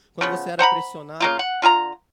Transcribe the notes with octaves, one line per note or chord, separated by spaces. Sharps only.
C#3 F3 B3
C5 F#5 A#5 B5
C#3 A#3 F4
F#5
D3 F4 G#5 A#5